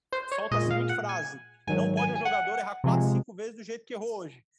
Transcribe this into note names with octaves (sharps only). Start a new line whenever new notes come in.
C5
C#5
A#2 G#3 D#5
F5
F#5
G#5
G#2 D#3 F#3 G#5
G#5
G#5
F#5
C3 F3 G#3